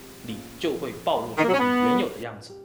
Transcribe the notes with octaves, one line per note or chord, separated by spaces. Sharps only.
D#3
A#3
F#3
C#4
B3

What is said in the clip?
你就会暴露出你原有的样子。